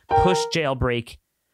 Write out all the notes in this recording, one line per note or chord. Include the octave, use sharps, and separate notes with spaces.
A#4 G5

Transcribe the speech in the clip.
push jailbreak